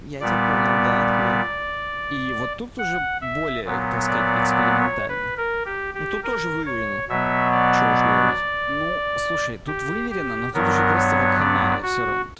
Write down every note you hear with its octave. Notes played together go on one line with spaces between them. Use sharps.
A#2 G3 B3 D5
F#5
E5
A#2 F#3 B3
D5
D5
C#5
B4
A#4
G4
G4
A#4
C#5
B2 F#3 B3 E5
D5
G4
G4
G2 F#3 B3 A#4
C#5
D5
F#4